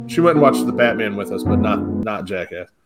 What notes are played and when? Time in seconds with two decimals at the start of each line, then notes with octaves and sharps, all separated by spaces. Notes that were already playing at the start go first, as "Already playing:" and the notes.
Already playing: B2 A#3
0.35 F#3 B3 D#4 F#4 A4
1.45 F#2 D3 F3 G#3 B3